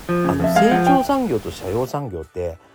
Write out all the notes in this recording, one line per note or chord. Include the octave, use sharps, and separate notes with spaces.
F3
C#3
F2 E5
G#3 F5
F3 F#5
G5